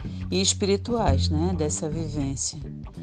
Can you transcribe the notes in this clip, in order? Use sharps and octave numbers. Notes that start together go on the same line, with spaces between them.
F#2
D2
F2
D1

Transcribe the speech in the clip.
e espirituais né, dessa vivência.